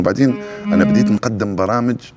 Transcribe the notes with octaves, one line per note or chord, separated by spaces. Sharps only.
G#3
G#3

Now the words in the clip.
وبعدين أنا بديت نقدم برامج